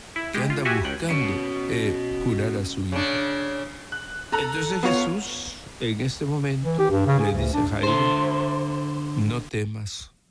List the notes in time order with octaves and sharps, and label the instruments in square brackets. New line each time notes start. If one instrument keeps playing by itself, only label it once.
[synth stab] E4
G#3 G4
F4
F#4 G4 E5 G#5
C#2 G5 F#6
[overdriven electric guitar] B2 [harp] C#4
[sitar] C#3 D4
[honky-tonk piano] F#6
A4 A5 A#5 F#6
B3 F4 C#5
[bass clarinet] E3
G4
G2
C#3
G#4
D2
D4
[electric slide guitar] D3 C5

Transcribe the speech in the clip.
que anda buscando eh, curar a su hija. Entonces Jesús en este momento le dice a Jairo, no temas,